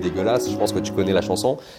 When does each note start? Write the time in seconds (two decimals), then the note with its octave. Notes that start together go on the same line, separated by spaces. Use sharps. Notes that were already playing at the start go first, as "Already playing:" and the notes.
Already playing: D#3 F#3
0.18 C#4
0.46 G#2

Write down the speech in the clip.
dégueulasses. Je pense que tu connais la chanson.